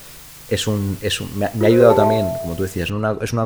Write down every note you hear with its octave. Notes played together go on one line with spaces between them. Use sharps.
F4
C5
G4
A5
E5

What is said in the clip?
es un, es un, me, ha, ayudado también, como tú decías, es una, es una